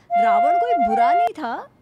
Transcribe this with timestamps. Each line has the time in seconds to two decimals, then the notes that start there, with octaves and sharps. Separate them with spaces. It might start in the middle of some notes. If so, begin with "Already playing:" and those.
0.10 F5
0.67 F5
0.78 F5
0.88 G5
0.96 F5